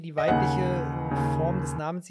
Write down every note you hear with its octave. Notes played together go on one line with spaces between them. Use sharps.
D#5
D#2 C#3 F#5
D#2 C#3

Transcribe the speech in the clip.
die weibliche äh, Form des Namens